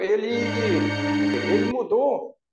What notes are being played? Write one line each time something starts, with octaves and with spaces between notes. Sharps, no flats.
G#2 D4 A#5 G6 C#7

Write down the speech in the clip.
ele ele mudou,